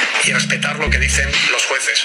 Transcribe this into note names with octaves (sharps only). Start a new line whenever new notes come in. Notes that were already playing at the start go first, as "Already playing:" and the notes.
D3 F3 G#3
C#2 A#6